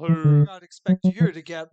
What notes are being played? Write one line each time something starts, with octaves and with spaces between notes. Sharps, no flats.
E3
D3
F#3
F#3
E3